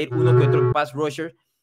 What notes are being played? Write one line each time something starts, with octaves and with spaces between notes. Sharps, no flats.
B2
B2
C#3
B2